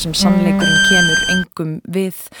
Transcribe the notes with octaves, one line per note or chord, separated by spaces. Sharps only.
G3
G6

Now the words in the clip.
sem sannleikurinn kemur engum við